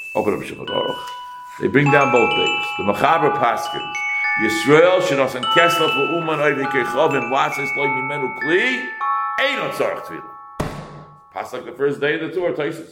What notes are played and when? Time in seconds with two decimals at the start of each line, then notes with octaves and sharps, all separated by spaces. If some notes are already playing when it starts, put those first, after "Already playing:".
Already playing: E7
0.67 B5 F#6 F#7
1.86 G#5 C#6 E6 E7
2.01 D7
2.16 E7
2.31 F#7
2.46 E7
3.05 G#5 D6 F#6
3.65 F#7
3.80 E7
3.95 C#7
4.09 B6
4.24 G#5 D6 F#6 A6
5.43 A5 E6 F#7
5.58 E7
5.73 F#7
5.88 E7
6.62 G#5 D6 F#6
7.11 E7
7.22 D7
7.52 C#7
7.82 A5 E6
8.41 A6
9.00 G#5 C#6 E6